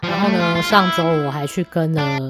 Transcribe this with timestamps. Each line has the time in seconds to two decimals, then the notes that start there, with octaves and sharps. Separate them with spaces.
0.03 F3
0.08 G3
0.24 A3
0.39 F4
0.55 F4
0.71 E4
1.98 D4